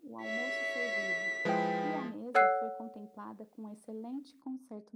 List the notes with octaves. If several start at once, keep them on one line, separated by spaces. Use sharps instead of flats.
C#5 E5 B6
F3 G#3 E4 B4 G5
A4 C#5 F#5 E6 F#6 C7